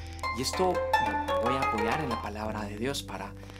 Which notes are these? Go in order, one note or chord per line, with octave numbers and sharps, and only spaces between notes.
C6
D3
C5
A5
D4
C#5
G#4
G#4
A#4
G4
C6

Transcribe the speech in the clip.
Y esto me, voy a apoyar en la palabra de Dios para,